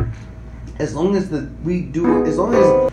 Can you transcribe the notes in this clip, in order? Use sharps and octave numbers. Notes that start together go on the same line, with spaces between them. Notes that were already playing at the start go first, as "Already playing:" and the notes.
B3 D#4 G#4
C3 D#3 B3 G4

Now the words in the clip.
As long as the we do, as long as